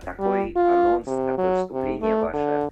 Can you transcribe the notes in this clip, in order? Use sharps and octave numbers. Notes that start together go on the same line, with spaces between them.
G3
F4
C3
F#3
C3
A3
D3